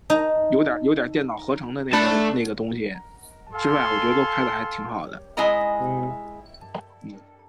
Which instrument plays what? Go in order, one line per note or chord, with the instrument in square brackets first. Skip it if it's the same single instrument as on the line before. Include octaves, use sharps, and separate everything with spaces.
[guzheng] D#4 A#5
[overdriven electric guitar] A3 A5 [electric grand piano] D4 B5
[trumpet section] A4 F5 G#5 C6
[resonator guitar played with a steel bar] G#3 E4 D#5 G#5 A#5